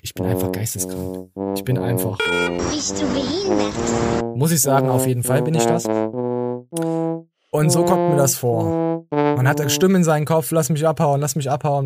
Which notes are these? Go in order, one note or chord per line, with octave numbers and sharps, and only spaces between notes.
F#2
F#2
G2
F#2
F2
G2
G#2
A#2
C3
B2
A#2
A2
B2
E3
F3
E3
D3
D3